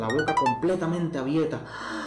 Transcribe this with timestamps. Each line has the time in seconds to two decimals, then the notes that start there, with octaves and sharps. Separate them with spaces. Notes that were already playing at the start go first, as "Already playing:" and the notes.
0.10 A#6
0.19 F#6
0.28 G5
0.37 B5
0.46 A5